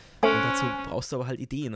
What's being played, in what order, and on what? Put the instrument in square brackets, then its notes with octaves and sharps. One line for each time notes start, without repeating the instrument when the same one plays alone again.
[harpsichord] A3 [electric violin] C#4 [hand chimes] C5 G#5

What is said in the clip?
Und dazu brauchst du aber halt Ideen.